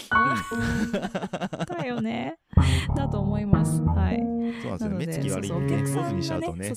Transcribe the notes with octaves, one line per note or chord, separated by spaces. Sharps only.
C#6 F#6
A#3
E2 C3
D1
D#3 E3 A#3
E2
A#3
C#3
C#3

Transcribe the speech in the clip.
うん。だよね。だと思います。はい。そうなんですよ。目つき悪いんでね。坊主にしちゃうとねそう。